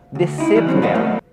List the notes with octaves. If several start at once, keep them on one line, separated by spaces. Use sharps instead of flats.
D2
D#4 E4
E3 G3
D#2 F#3 C4
B4 D5 D#5 F5 F#5
A3 A#4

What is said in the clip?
descer por ela.